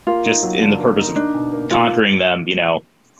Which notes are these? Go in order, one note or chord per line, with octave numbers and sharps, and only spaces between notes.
A#3 F4
D#4
F#3
D3
A#3
D#4
D4 D#4
B2
A#3
B2 F4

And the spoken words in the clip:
just in the purpose of conquering them you know